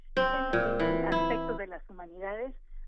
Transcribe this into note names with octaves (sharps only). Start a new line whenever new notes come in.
C4
A#2
E3
E4